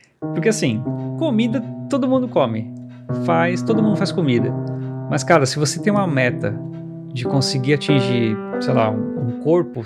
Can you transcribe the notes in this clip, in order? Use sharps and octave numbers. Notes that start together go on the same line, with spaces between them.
D#3
C3
B2
B2
B2
E3
D#3
C3
E3
D#3
C3
D#3
E3
G3
G3
B3
A3
B3
B3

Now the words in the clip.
Porque assim, comida todo mundo come, faz, todo mundo faz comida. Mas cara, se você tem uma meta de conseguir atingir, sei lá, um, corpo